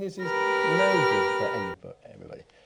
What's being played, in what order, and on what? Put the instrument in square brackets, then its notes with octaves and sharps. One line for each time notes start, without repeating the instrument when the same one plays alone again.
[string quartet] G4 A#4 B4 B5 F6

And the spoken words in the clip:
this is no good for anybody.